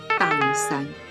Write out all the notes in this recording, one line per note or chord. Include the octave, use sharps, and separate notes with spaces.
A4
G4
A4
G#4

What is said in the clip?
大于三